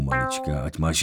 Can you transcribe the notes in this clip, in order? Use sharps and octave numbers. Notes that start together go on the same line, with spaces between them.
C4